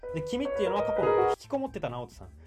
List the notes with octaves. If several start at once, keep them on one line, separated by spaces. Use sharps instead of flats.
B4
C#5
B4
A#4
D#5
B4
G#4
A#4
F#4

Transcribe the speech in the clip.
で、君っていうのは過去の引きこもってた直人さん。